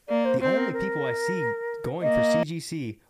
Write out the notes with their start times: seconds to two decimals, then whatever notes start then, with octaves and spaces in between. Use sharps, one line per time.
0.08 A#3 D5
0.25 C5
0.41 C4 C5
0.57 A#4
0.73 A#4
2.02 A#3 D#5